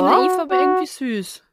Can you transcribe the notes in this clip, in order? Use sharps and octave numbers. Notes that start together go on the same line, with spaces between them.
F#4
F#4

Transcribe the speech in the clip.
naiv, aber irgendwie süß.